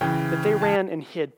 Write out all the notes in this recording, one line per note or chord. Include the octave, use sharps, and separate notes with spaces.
C#3 E3 G5
A5